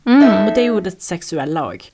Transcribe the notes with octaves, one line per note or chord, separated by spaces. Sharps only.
D#4 A4 C#5 E5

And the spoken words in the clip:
Mm. Og det er jo det seksuelle òg.